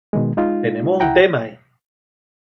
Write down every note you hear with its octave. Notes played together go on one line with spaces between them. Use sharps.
B2 D#3 G#3
G#3 D#4 F4
C#2 E4 F#5 G5 A#5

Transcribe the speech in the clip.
tenemos un tema ahí.